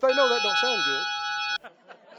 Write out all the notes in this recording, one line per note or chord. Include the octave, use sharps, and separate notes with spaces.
G#5 E6 F#6